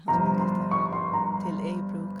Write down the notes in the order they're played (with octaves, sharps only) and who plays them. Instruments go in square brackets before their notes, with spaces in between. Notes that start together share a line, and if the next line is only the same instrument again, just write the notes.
[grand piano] G1 G2 F3 [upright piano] A#5
[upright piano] C6
C#6
C6
A#5